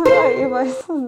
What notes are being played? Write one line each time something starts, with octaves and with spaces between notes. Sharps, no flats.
C5